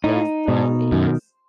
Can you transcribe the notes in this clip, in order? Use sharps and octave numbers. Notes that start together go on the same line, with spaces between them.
A2 D#4
G#2 B2
F#2 D#3